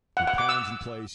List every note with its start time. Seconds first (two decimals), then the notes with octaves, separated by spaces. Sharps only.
0.17 F#5
0.27 F#5
0.38 D6
0.49 E6